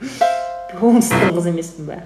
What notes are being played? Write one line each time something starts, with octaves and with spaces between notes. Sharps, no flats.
C5 E5 F5
G1 C2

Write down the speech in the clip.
оңтүстіктің қызы емеспін ба